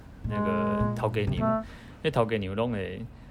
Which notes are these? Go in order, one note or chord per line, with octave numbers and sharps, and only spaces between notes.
A#2 G#3
A#2
C3
B2 A3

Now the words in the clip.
那个头家娘，那头家娘拢会